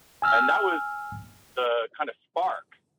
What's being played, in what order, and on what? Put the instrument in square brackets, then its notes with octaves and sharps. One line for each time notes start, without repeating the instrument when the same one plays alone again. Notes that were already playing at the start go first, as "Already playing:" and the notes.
[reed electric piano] G#5 E6 F6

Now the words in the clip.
And that was the kind of spark